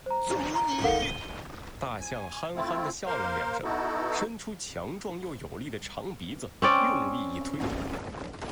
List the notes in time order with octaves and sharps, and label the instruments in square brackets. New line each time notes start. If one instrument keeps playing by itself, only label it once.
[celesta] C5 A#5
A#5
A4 A#4 F5 F#5
D#7 G7
[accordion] G#5
A3 C4 E4 F4
A#3 A#4 C5 F5 C6
B3 D#4 E4 F#4 A4
[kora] C4 C#4 D5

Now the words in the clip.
走你！大象憨憨的笑了两声，伸出强壮又有力的长鼻子，用力一推，